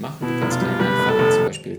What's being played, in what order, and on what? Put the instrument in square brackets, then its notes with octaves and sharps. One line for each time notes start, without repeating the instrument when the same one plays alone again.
[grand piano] B2 [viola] E4
[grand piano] F1
[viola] F4
[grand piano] G3
[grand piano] G3 [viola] B4
[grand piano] F1
[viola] A4
[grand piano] F1